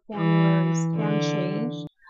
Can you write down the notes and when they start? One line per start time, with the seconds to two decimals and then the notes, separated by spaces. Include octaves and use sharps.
0.14 E3
0.97 D3